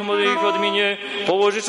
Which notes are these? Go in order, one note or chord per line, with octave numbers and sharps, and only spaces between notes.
D#4
B3
E4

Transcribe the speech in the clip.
моих от меня, положишь,